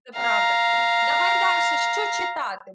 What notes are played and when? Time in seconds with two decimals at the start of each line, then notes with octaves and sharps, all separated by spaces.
0.16 F5 A#5